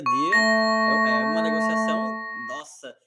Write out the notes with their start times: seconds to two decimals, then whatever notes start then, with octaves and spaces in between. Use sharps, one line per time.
0.06 C#6
0.32 A3 A#6